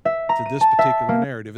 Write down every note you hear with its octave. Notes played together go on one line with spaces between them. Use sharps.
E5
A#5
D#7
A5
E5
A#3